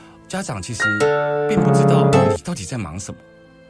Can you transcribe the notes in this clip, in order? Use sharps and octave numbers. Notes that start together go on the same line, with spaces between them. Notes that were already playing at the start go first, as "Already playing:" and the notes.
F6 A#6
D3 A4
C#3 F3 F#3 G#3
G#2 F#3 C4 G#4 A4 E5